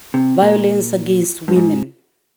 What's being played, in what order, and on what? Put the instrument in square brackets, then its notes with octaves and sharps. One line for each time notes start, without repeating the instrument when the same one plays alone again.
[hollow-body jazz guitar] C3
A#2
G2
G#2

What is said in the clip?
violence against women